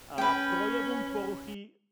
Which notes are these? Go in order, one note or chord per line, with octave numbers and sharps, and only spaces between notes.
C#4 B4 G5